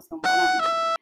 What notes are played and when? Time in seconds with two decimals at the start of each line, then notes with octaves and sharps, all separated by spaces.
0.23 F#5
0.61 E5